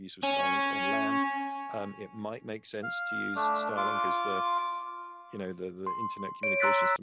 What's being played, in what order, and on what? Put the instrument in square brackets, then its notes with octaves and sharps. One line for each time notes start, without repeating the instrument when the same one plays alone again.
[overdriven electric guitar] C#4
[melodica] F5
A3 D4
F4 D6
[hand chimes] C6
C#5 D7
A#5 C6 E6 F#6 A6 B6